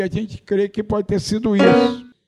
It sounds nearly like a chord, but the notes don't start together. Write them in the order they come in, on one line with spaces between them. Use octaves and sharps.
C#4 A#3 B3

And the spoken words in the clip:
a gente crê que pode ter sido isso.